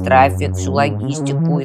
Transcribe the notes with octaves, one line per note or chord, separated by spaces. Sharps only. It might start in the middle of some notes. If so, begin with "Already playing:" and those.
Already playing: F#2
A2
G#2
C3
D#3
C#3
E3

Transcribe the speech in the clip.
трафик, всю логистику и